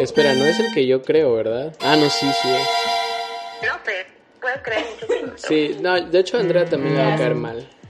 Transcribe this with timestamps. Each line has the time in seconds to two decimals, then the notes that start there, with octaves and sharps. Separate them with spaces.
0.17 A3 G5 A#5 G6 A#6
1.80 A#4 F5 G5 B5
6.37 E3
6.77 D#3